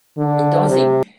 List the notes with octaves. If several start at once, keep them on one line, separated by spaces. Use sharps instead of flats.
D3
C3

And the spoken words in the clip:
Então, assim,